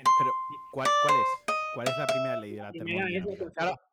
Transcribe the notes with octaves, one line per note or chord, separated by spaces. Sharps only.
C6
D5
C5
D#5
E5
E5